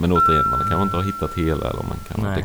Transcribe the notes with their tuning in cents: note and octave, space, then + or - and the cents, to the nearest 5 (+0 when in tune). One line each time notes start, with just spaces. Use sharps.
E6 +40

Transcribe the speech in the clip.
Men återigen, man kanske Mm. inte har hittat hela eller man kan, det